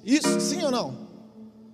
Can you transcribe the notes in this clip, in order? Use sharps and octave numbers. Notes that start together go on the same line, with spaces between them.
F3 G#3 C#4 F4 A#4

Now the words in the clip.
Isso, sim ou não?